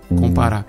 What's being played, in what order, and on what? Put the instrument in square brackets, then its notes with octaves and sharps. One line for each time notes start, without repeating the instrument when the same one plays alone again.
[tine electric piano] F2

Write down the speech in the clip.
comparar.